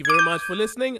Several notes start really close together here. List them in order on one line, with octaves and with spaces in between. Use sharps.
G#6 D6 D#7 G6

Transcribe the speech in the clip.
you very much for listening.